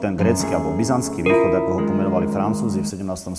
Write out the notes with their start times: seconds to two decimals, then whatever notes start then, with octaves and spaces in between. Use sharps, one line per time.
0.19 F#2
0.39 D2 A3 G#4
1.26 D2 E4 F4 A#4
1.78 D#3 G#3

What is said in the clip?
ten grécky alebo byzantský východ, ako ho pomenovali Francúzi v 17.